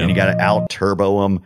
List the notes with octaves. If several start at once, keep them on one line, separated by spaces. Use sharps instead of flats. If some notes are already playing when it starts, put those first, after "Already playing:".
Already playing: A#2 F3
D#5